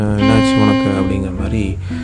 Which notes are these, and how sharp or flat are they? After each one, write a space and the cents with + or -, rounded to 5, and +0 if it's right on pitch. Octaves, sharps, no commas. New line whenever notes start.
C4 +25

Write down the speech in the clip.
என்னாச்சு உனக்கு அப்படிங்கிற மாதிரி